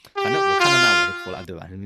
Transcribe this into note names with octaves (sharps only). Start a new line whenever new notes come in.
G4
F4